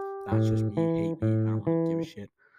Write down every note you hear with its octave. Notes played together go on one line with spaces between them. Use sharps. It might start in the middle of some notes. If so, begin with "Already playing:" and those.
Already playing: G4
A2
E3
A2
E3